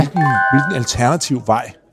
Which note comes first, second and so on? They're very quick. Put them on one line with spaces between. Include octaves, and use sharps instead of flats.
G5 A6 C6 G6 F#6